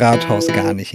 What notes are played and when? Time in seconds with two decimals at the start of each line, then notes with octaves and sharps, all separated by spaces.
0.13 E3
0.49 E3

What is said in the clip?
Rathaus gar nicht